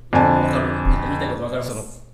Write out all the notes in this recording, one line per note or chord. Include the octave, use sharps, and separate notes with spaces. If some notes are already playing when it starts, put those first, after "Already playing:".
F2 D3 D4 G#5 A5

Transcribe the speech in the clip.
うん、分かる。なんか言いたいこと分かります？その